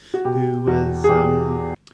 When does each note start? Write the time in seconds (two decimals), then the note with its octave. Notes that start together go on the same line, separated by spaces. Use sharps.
0.14 F#4
0.25 B2 G4
0.67 E2 F#4
1.04 G#4
1.09 E2 G4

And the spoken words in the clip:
who was um,